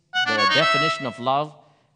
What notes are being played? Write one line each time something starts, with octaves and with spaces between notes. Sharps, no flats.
F#5
D4
C#5
D#4
E5